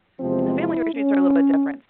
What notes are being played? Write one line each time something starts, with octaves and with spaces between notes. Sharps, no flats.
E2 C3 F3 G#3 C4
E4
C#4